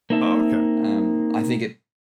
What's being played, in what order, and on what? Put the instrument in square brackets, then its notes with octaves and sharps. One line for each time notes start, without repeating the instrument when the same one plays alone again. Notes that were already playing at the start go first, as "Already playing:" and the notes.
[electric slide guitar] A#3 C4 D#4 E5 A5